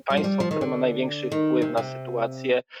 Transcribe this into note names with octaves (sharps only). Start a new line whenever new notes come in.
G3
F3
G3
F3
D#3
D3
D#3
C3
C3